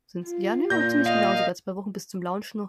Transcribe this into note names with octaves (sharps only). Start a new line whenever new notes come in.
F4
A#2 G6 A#6
D#5 F5